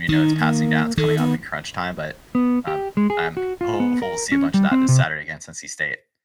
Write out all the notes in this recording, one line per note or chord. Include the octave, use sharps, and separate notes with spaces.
D#3 D#4
A#3
D#3 A4
B3
B3
G4
G#3
G#4
F#4
F4
B3
A#4
C#4
G3
C4
C3